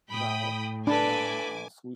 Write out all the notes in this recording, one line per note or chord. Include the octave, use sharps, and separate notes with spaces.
A2 G5 B5 D#6
D4 A4 B4 G#5 D6